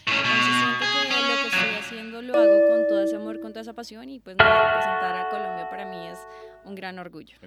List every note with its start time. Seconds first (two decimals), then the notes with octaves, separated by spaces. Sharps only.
0.07 A2 C#4
0.25 B2
0.82 G#4
1.11 C#4
1.53 A#2 F#3
2.34 E4 D5
4.40 F#4 A4 E5 C#6 F6